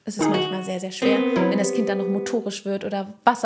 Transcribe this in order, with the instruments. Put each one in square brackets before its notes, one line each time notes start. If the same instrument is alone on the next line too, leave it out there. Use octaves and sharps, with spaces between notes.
[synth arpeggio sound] D#3 D#4 G#4
[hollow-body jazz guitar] F#4
[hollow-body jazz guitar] B3 C4 [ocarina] A#4
[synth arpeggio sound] F#3 E4 [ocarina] B4
[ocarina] G4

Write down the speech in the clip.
Es ist manchmal sehr, sehr schwer, wenn das Kind dann noch motorisch wird oder was